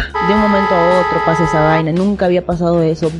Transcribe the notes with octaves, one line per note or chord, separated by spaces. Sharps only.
G#4 A4 B5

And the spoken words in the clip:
De un momento a otro pasa esa vaina, nunca había pasado eso.